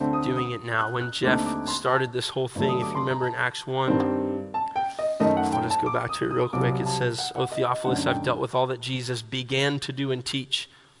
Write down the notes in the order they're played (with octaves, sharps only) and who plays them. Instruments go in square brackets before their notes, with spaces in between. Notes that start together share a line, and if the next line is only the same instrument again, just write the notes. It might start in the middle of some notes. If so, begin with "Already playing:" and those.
Already playing: [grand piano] D2 D3 A3 C4
D#6
D#6
F#6
F#6
D#2 D3 A3 C4 D#4 D6
D6
C6
A5
G1 G2 D3 F#3 A3
D#6
D6
C6
A#5
A5
G2 D#3 G3 C4
A5
G5
D#5
F#2 D#3 A3 D#4 D#5
F#5
G5
A5
D6
D#6
D#6
C2 C3 F#3 D6
A5
F#5
F#5
D#5
D#5
F#2 D3 A3 D#4 F#5
G5